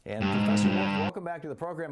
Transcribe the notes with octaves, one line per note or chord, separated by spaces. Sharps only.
G2
G#2
G#2
G2